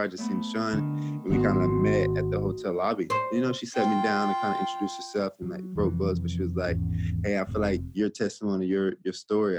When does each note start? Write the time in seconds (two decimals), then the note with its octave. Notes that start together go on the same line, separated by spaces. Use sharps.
0.18 A3 B3
0.73 D3 D#3
1.30 G#1 D#3 B3 D#4 F#4 C6
3.10 C5
3.73 F4 G5
5.43 F#3
5.76 F2 C3 E3
6.66 G#1 E2 C#4
7.47 F1 A2 C3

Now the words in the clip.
I just seen Sean," and we kind of met at the hotel lobby. You know, she sat me down and kind of introduced herself and like wrote books. But she was like, "Hey, I feel like your testimony, your your story.